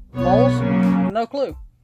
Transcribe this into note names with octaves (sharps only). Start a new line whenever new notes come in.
B1 B3 C#5
C#3 F#3 A#3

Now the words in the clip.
Moles? No clue.